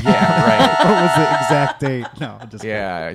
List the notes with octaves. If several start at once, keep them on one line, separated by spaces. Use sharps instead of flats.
E5 F#5 A5 A#5 F6 F#6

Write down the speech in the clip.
Yeah, right. what was the exact date? No, just Yeah.